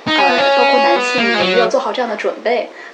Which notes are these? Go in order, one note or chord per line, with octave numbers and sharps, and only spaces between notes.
D#4
C#4
B3
C#4
B3
A#3
G#3
F#3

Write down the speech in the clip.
呃包括男性也没有做好这样的准备，